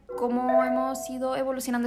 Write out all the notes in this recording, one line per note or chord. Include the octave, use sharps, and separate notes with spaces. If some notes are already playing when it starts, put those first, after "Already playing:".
C#4 F#4 B4
E5
F#5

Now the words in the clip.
cómo hemos ido evolucionando.